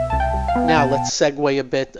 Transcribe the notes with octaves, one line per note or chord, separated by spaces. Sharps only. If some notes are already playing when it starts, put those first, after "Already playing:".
Already playing: C2 B2 E5
C2 A5
G5
C2
F5
B3
G5
B2 A5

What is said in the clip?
Now let's segue a bit.